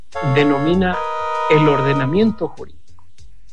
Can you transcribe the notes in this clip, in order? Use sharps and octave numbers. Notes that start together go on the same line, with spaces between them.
A4 C#5 F5
A#4 B4 D#5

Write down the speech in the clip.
denomina el ordenamiento jurídico.